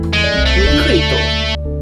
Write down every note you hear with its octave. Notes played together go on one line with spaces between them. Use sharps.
G#3
A3